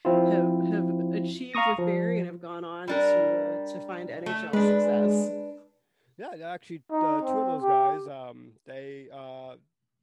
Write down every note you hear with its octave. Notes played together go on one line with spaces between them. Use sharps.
F3 C4 E4 F4
F5 A#5 C#6 D#6 A#6
F3
G3 D4 A#4
A3
G#3 D4 B4
D#4
C4
G4